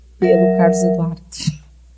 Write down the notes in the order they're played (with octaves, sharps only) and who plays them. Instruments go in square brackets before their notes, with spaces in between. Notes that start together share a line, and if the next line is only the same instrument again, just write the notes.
[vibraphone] F#3 A#4 E5